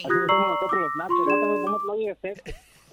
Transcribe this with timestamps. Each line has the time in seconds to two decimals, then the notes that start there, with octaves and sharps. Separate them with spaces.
0.09 F4 G4 D#6 F#6 G#6 A#6
0.29 D5 A#5 C#6 E6 C7 F#7
0.69 D6 E6 A#6
1.09 F4 C6 C#6
1.26 D4 G#4 D5 C6 G#6 E7
1.67 D6